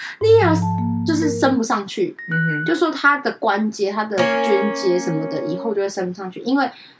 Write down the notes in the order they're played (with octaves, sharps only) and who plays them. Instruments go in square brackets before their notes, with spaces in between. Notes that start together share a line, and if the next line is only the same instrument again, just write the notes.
[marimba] G#2
F3
A5
A#3
A#4
[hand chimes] A#6
F#6
[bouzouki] A#3 C#4